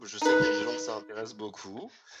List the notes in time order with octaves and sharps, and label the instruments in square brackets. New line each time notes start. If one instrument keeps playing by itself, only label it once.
[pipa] D#4 B4